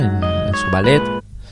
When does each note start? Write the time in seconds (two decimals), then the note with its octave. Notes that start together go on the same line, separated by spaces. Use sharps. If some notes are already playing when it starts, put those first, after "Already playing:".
Already playing: G#2 F#3
0.22 D#5
0.54 C#5
0.83 A#2 G#3 B4